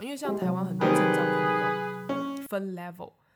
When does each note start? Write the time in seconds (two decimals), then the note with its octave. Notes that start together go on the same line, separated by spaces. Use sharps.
0.25 G#3 E4 G4
0.42 C3 F#3
0.81 D#3 G3 C4 G#4 B4
2.09 C#4